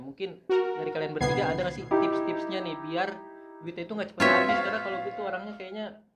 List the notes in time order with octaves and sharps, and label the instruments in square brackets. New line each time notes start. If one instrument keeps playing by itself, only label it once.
[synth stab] F#4 A#4
C2 A#2 D3 B3 G#6 C7
[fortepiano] D#4 E4 G4
[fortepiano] B3 C4 F#4 [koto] F4 C#5 E5
[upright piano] F5